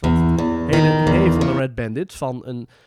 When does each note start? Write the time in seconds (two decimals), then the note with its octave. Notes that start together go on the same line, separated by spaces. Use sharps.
0.04 E2
0.38 E2
0.73 D#3
1.07 E2
1.41 C#3